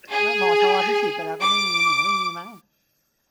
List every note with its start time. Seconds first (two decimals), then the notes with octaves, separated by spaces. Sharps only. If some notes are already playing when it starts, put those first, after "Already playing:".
0.11 G#4
1.40 D6